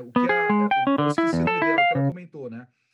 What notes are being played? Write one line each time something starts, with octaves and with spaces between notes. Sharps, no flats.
B3
G#4
G#3
G5
C#4
D3
E4
E2
A4
E4
F5
C#3